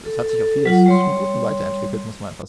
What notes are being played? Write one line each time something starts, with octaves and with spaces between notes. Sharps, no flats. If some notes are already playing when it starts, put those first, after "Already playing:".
A4
A4
F#3 F4 F#5
G3 C#5 C6